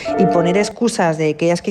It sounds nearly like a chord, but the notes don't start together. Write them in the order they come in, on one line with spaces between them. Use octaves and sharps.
E5 D4 F5 A4 A#4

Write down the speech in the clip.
y poner excusas de que,